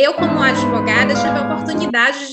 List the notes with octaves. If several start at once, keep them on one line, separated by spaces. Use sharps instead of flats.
G#2 E3 B3 D4 E5 E6
C5 C6
B4 B5
B4 B5
A2 G#3 B3 D5 D6
F5 F6
G#5 G#6
F3 G#3 D4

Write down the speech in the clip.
eu, como advogada, tive a oportunidade